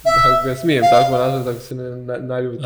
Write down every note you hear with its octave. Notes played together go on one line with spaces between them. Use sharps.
E5
F5